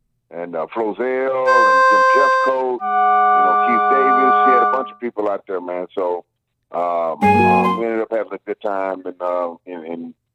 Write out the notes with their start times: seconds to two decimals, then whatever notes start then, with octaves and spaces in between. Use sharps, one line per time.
1.46 C5
2.82 G#3 F#5 D6
7.22 G2 G#4 G#5 C7
7.34 F#3 A#3
7.64 C6